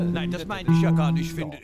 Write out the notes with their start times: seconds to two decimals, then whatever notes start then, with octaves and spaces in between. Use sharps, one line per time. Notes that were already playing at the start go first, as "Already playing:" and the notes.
Already playing: F3
0.68 E3